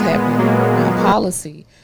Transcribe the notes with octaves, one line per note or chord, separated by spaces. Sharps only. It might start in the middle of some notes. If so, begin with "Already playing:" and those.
Already playing: A#2 G#3 B3
F#3 A#3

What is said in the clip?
happening around policy.